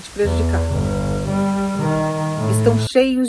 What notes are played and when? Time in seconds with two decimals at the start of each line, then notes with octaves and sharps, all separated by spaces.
0.24 E2
0.70 G1
1.29 G3
1.79 D#3
2.36 A2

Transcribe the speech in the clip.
te prejudicaram. Estão cheios